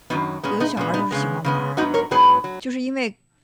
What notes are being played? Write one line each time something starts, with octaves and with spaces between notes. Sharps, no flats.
F#2 D#3 F#3 B3 D#4
A#2 G#3 B3 C#4
B3 D#4
A#2 G#3 B3 C#4
B3 D#4
C#3 G#3 B3
C#3 G#3 B3
G#2 F#3 B3 D#4 F#4
A#4 C#5
G#2 F#3 B3 G#4 B4
F#3